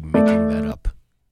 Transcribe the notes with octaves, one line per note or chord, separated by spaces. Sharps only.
A3 D5